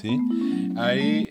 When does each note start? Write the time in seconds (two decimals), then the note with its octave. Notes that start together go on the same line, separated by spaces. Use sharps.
0.09 B3
0.19 A3
0.31 E4
0.41 C#4
0.52 F#3
0.85 G3
1.01 A3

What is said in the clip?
¿sí? Ahí